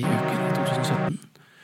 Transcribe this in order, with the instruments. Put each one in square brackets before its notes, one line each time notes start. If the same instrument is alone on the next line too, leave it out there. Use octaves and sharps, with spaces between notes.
[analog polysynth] C3 D#3 F#3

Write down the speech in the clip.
uker i 2017.